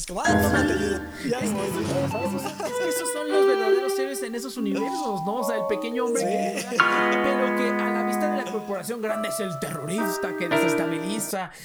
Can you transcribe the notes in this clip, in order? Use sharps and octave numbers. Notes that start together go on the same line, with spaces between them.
F1 G#2 F5 G#6
D#2 D4 F6 G6 A6
D#2 G#3
G#4 B4
F3 E4
G2 C#3
A5
G3
B4
G4
C#4
G5 B5
C#5 D#5 A5 C#6
D#4
A#4
G3 D#5 F5
G#3 B3 F4 C#6 F6
D5 E5
D#4 G4
D4 E4 A#4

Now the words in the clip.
Es como, ah, toma, te ayudo. Ya es, que esos, es, que esos, es, que esos, son los verdaderos seres en esos universos, ¿no? O sea, el pequeño hombre que ayuda, pero que a la vista de la corporación grande es el terrorista que desestabiliza.